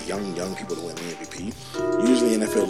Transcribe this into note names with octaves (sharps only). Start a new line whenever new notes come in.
D#4 F4 F#4 A#4 E5 B5
F4 G#4 D#5 B5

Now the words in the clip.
young, young people to win the MVP. Usually, NFL